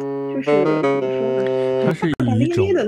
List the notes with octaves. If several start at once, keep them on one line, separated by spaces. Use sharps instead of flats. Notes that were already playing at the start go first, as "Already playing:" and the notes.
Already playing: C#3
D3
D#3
C#3
C3